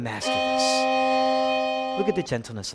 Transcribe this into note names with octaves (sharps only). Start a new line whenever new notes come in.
C4 D#5